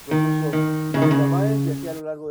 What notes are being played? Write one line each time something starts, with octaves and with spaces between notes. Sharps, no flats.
D#3
D#3
C#3
D#3
C#3